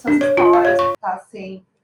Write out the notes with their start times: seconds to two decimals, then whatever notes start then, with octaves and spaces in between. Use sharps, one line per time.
0.08 D4
0.21 C#5
0.37 F4
0.53 F5
0.65 C#5
0.79 C#6